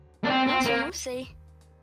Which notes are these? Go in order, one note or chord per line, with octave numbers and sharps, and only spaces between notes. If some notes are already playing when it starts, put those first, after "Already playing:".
D4
C4
C4
A#3